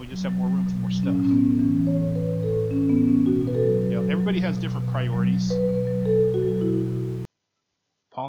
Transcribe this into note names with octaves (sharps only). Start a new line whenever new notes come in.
F#3
F#3
F#3
B2
F#3
A2 C#4
A2 C#4
B3
A2
E3 C#4
E3
C#5
A2
E3 B4
A2
A4
A2
E3 C#4
A2 B3
E3 C#4
B2 F#4
B2 B4
A4
F#3
F#3
F#3
F#3
B2
B2
B2
B2
F#3
F#3
F#3 B4
B2
F#3
B2 A4
B2
F#4
F#3
B2 E4
B2
B2